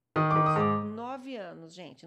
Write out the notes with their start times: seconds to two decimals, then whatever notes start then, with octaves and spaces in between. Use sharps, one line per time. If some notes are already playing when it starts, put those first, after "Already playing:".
0.16 D#3 D#6
0.31 D6
0.36 D#3
0.46 D#6
0.56 G#2 D6